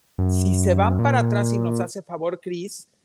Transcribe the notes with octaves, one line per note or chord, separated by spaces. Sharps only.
F#2
A#2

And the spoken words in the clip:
Si se van para atrás y nos hace favor, Cris,